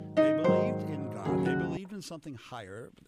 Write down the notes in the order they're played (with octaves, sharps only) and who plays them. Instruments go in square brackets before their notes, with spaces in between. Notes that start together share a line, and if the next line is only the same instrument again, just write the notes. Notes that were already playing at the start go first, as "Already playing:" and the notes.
Already playing: [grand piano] G#2 D#3 F#3
[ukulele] D#4 D#5
[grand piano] G#2 D#3 F#3 [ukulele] C5
[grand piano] D#2 C#3 F#3 [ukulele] G#4
[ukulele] F#4